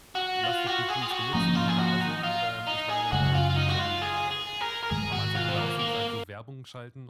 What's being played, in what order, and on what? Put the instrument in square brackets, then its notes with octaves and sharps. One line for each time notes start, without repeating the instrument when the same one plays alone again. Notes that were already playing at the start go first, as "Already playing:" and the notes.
[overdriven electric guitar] F#4
F4
F#4
G#4
F4
F#4
[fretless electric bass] G#2 F3 A#3 C#4 [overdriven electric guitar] D#4
[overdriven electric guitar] F4
G#4
F#4
D#4
F4
D#4
G#4
[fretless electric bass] F#2 C#3 G#3 [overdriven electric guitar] F#4
[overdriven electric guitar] F4
F4
D#4
F#4
F4
G#4
G#4
A#4
A#4
[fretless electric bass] G#2 D#3 G#3 [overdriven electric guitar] G#4
[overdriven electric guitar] F#4
F4
C4
A#3
A#3